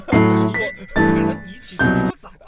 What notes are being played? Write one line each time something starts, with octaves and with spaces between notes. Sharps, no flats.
A2 F#3 A3 C7
B6
G2 E3 A3 A6
C2 B2 F#3 G6